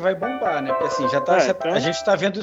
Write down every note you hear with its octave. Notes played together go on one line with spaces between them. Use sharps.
D5 F#5
D5 F#5
C5 E5
B4 D5
C5
C5
E5 G5
E5 G5